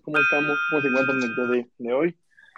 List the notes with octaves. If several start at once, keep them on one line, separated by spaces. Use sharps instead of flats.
D#6 F6 G6 D#7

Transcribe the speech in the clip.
¿Cómo estamos? ¿Cómo se encuentran el día de, de hoy?